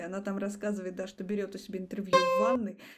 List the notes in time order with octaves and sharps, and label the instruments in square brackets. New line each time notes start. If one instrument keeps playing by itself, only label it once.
[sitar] C5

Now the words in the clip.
Она там рассказывает, да, что берет у себя интервью в ванной.